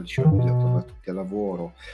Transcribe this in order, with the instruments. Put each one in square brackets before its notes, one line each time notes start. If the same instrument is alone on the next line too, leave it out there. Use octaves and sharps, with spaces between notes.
[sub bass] C3
D#3
G2
B2